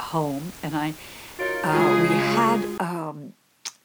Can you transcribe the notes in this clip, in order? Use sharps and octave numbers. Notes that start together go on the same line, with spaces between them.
D#4 F4 F#4 A#4 C#5 A6 D7
C#3 G#3 D4 F4 F#4 G#4 F#5 A5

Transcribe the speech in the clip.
home, and I uh, we had um,